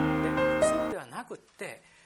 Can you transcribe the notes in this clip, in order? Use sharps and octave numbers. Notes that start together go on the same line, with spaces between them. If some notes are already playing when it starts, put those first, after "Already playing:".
Already playing: D#2 D#3 C4
C5
D#5